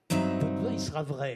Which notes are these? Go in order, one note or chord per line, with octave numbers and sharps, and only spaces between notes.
G2 F#3 C4 D#4 E5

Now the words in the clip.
Votre vin, il sera vrai.